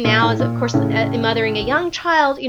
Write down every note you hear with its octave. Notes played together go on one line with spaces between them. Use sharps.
A#2
A2
A#2
A2 C#3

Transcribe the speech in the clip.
now is, of course, uh, mothering a young child, you